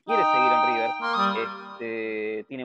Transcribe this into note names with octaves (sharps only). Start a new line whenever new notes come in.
D#4 G5
A#3 C6
G3 D#6